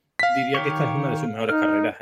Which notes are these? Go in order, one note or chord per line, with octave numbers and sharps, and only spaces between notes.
F5 B6
D#3 G4 C#5
D#4 F6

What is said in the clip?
diría que esta es una de sus mejores carreras